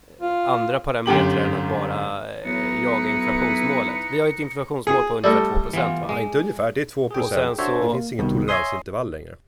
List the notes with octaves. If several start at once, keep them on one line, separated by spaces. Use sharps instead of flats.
F4
G1 F#2 G4 F#7
B1 D#4 E4 B4 C#7
G#4
G3 A3 E4 A4 D#5
E3 B3 F4
G#3
G#4 G5
D4 F#4 A4 C5 C#5 E5
A#3
C2 B2 D#3
C#5 D#5 E5 G#5 C6 D#6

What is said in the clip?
andra parametrar än att bara eh, jaga inflationsmålet. Vi har ju ett inflationsmål på ungefär 2% va? Ja, inte ungefär, det är 2 Och sen så- Det finns inget toleransintervall längre.